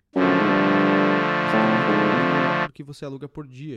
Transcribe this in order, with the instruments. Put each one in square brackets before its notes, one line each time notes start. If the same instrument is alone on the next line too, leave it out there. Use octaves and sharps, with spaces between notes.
[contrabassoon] F#2 [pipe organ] D3 F3 A3
[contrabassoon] G#2
G2
A2
G#2
E2
F2